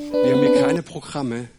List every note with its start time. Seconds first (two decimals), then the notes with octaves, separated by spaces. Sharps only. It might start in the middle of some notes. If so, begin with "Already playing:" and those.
Already playing: D4
0.13 D4 B4
0.24 C4
0.35 B3
0.46 D4
0.56 C#4